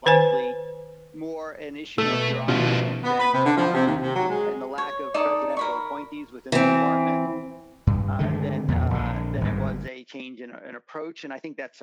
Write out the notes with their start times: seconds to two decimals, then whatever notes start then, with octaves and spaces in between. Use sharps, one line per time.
0.06 D#3 B4 C5 G#5
1.98 B2 A3 A4
2.48 B2 D#3 F3 A3 C#4 E4 F4 G4
3.04 B3
3.19 B4
3.34 C3
3.46 D3
3.57 F3
3.74 C3
3.87 D#2
4.02 C3
4.16 F#3
4.29 G#3
4.78 C#5
5.14 D#4 A4 D5 D6
5.57 A#4 B5 C#6
6.52 E3 C4
7.87 G2
8.19 D3 D#3 G#3 A3
8.68 E2 A#2 D3 E3
8.90 A#1 D3
9.41 G1 G#2